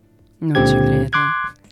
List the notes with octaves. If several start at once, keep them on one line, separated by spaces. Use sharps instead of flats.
C#2 A#2 D3 C4 G4 G#6
C6 D6 F#6 G#6